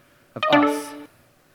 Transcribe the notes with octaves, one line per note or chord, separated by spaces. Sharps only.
D#5
D4
A4